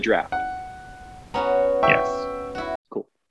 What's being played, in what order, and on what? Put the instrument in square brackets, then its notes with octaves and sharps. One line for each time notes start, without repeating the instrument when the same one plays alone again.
[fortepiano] F#5
[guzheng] B3 C#4 F#4 [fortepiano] A#5
[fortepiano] E5 G5 C#6
[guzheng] E4 F#4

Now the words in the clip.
draft. Yes. Cool.